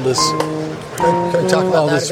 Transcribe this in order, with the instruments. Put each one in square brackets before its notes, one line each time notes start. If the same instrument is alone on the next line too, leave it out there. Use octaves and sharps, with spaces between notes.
[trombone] D#3 [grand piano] C6
[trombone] F3 [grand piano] A#5
[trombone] F#3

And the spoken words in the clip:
this Can, we talk about all this